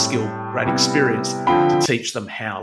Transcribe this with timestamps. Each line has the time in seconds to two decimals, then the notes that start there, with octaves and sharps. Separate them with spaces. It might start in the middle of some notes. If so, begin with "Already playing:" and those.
Already playing: A2 G3 C4 A5
0.65 C3 G3 B3 E4
1.47 D3 F3 C4 F4 G5 B5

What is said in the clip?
skill, great experience to teach them how.